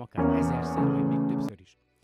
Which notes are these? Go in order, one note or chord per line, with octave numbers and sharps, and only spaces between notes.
E2 E3 A#3 C#4
C#3 E3 A3